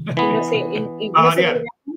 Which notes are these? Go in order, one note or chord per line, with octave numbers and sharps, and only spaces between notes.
E3 B3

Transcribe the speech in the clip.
Y no se, y, no se